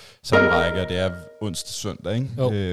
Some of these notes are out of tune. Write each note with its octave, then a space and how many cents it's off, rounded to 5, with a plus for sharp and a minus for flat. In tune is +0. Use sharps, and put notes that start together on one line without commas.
A#4 +0 D#5 +0